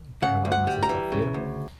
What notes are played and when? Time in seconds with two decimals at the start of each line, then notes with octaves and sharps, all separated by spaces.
0.22 C#3 F#5
0.45 D2
0.52 F#5
0.67 G3
0.83 A#5
0.89 E3
1.12 C#3
1.34 D2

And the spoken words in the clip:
que jogaram na sexta-feira.